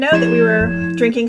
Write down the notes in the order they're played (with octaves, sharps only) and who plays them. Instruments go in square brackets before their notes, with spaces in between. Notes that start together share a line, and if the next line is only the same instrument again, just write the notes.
[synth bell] F3 E4 G#6 E7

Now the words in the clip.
know that we were drinking